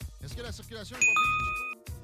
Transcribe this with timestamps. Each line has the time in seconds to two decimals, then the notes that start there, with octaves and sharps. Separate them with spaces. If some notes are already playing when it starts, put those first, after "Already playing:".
1.02 D#7
1.16 D#6